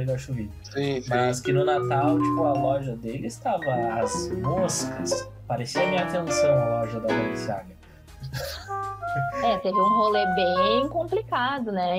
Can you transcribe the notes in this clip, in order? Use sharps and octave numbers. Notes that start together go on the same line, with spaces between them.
F#4
B2
D4
C6
E5
F5
A#6
F3
G5
B4
F3
F#3
C6
A1
C3
F3
C5
D3 F#4 A#4 D#5 G5
E3
D4 F4 D5
F#3 B3 E4 G#4 B4
G4
F5
C#5
C6
F#5
C#5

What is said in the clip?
ele, acho o vídeo. Sim, sim. Mas que no Natal, tipo, a loja dele estava às moscas. Parecia minha atenção a loja da Balenciaga. É, teve um rolê bem complicado, né?